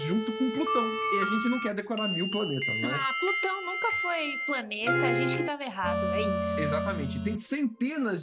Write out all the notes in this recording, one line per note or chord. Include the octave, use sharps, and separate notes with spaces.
A4
D6
C#7
D6 F6
F7
F#7
C7
E6
C7
C7
C3 C4 F4 G#4 F5
F2 F#3 A3 D5